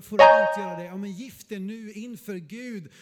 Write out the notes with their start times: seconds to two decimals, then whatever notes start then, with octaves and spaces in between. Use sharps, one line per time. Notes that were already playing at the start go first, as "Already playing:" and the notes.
0.19 C#5 D#5 G#5 A#5 G6